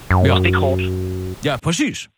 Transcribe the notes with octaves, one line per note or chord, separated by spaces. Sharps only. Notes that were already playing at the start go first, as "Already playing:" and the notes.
F#2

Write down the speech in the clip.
Ja. Og det er kort. Ja, præcis.